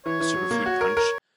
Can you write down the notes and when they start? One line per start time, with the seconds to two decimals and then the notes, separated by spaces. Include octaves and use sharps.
0.06 E3 C#5
0.20 E3
0.36 F#3
0.51 A#3
0.66 F#4
0.81 A#4
0.97 A#4